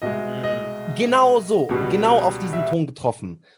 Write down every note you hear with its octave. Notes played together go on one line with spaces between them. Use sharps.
C2 B2 G#3 D#5
D#5
C#2 B2 G3
E5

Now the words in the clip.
Hm. Genau so, genau auf diesen Ton getroffen.